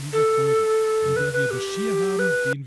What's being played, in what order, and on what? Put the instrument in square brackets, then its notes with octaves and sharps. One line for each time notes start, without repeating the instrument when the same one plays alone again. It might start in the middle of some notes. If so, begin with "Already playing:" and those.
[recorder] A4
B4
B4
G4
B4